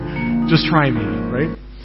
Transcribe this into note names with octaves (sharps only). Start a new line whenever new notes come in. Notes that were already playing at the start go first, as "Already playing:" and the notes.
Already playing: D2 D3 F3
A#3
D#4
G#2 F3 A#3 C#4